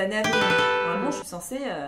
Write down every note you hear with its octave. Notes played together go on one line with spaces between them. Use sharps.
G4
B4
A4
B4
A4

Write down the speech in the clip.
années à venir. Donc normalement, Mm. je suis censée